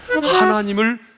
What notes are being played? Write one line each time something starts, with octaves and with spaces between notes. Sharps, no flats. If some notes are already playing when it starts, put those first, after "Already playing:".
B4
D#4
D4
C5
F#4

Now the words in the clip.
하나님을